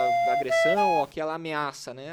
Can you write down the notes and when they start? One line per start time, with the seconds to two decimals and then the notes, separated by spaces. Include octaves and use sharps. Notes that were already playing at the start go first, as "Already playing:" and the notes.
Already playing: F5
0.49 E5
0.76 G#5